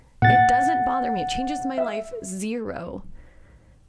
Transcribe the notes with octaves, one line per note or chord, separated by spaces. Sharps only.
A#2 F#5 A6
E5